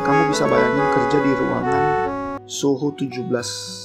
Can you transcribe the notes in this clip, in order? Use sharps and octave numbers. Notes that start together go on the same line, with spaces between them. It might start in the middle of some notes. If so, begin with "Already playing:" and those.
Already playing: C#4 G#4
C#5
A3 B4
C#5
B4
C#4 G#4
C#4
F#4 A4
C#4